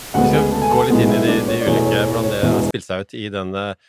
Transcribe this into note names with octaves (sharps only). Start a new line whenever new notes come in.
D2 D3 G#3 B3 F#4 F#5
G#4 G#5
A4 A5
G#5
A4 A5
B1 A2 G#3 B3
E4 E5
D4 D5
C#5
D5
E2 B2 A3 C#5
C#5
C#5
C#5
E1 E2 B2 C#5